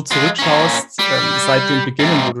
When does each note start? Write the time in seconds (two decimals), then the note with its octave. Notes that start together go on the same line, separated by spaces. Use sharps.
0.12 G#3 F4
0.39 A#2 C#4
0.99 G3
1.99 G#2 C3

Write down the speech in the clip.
zurückschaust, ähm, seit den Beginnen, wo du